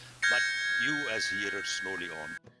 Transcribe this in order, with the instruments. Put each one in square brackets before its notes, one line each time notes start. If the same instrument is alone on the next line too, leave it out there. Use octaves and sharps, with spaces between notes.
[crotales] F6 G6 G#6 A#6 C#7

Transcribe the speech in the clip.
But you, as hearers, slowly on,